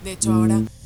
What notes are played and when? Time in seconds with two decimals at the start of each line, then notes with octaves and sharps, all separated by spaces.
0.24 A2